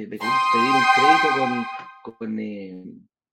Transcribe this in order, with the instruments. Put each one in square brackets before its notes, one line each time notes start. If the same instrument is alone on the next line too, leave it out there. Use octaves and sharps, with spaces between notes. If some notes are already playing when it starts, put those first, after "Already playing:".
[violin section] G5 C6 D#6